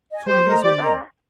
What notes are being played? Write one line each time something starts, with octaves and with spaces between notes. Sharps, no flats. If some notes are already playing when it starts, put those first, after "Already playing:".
D#5 G#5
G4 C5
A#4 D#5 A#5
G4 D5
A#4 D#5 A#5